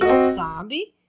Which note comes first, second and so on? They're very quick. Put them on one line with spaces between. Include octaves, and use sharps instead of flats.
F#4 D#5 C4